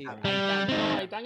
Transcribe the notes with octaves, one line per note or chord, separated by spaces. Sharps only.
G3
C4 D#4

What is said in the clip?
Aitán. Aitán. no, Aitán.